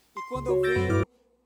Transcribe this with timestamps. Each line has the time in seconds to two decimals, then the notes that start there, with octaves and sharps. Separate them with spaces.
0.17 C6
0.35 C#2
0.49 F#4 C#5
0.63 E6 G6 A6 A#6 D7
0.75 F#2 A3 F#4 B4
0.89 G2 E4 D6 F6